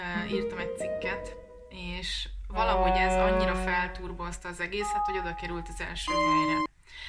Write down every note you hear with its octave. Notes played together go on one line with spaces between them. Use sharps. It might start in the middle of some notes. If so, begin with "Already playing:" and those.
G#3
A#4
C5
D#5
B4
F#3
G#5 D#6
D#4 D5 C6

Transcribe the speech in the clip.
írtam egy cikket, és valahogy ez annyira felturbozta az egészet, hogy oda került az első helyre.